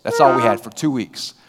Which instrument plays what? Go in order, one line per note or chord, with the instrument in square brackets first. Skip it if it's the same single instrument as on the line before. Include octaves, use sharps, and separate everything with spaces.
[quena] A#4
[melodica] D#4 [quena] F4
[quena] F4